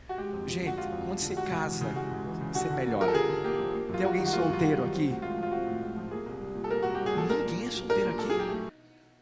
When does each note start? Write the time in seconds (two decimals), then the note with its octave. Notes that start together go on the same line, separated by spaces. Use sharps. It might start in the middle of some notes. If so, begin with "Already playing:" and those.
0.09 F#4
0.18 G#3 G4
0.33 F2
0.48 F3
0.62 D3 F#4
0.77 G#3 F4
0.92 F2
1.07 F3
1.22 D3
1.37 G#3 F#4
1.51 C#2
1.67 E3
1.81 C#3
1.96 G#3 F#4
2.11 C#2
2.26 E3
2.41 C#3
2.55 D3 F#4
2.70 D3
2.85 A#3
3.00 F3 A#4
3.08 A4
3.14 D3 G#4
3.30 D3
3.44 A#3 G4
3.59 F3
3.75 A#3
3.89 F#2 F4
4.04 G3 F#4
4.18 D#3
4.26 F#4
4.33 A#3 F4
4.43 F#4
4.48 F#2 F4
4.63 G3 F#4
4.78 D#3
4.93 C4
5.08 A2 F#4
5.22 G#3 F4
5.37 F3
5.43 F4
5.51 C4 F#4
5.67 A2
5.82 G#3
5.97 F3
6.11 A#3 G#4
6.26 C2
6.41 G3
6.55 A#2
6.64 A4
6.70 A#3 A#4
6.83 C2 F#4
6.95 G4
7.01 G3
7.06 G#4
7.15 A#2 A4
7.30 D4 A#4
7.45 A#2
7.59 A#3
7.75 F#3
7.89 D4 A#4
8.05 A#2
8.19 A#3 A4
8.30 G#4
8.34 F#3
8.39 G4
8.49 A3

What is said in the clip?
Gente, quando você casa, você melhora. Tem alguém solteiro aqui? Ninguém é solteiro aqui?